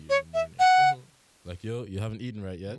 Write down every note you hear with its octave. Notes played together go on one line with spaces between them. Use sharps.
C#5
E5
F#5